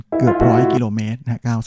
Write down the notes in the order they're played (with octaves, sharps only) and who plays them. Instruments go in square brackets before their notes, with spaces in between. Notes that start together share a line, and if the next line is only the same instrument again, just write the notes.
[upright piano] E4
F4
A2 E4 F#4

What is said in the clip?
เกือบร้อยกิโลเมตรนะ